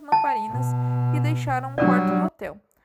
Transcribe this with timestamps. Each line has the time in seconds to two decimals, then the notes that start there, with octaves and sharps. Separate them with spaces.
0.12 A5
0.49 B2
1.78 F#3 G3 D4 D5